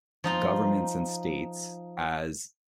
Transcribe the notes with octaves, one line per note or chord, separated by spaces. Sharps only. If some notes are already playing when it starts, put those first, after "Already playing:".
F3 D#4 A#5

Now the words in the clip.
governments and states as